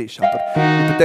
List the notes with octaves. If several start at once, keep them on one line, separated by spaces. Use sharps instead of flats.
D#5 F5 G5
D#3 D#4 F#4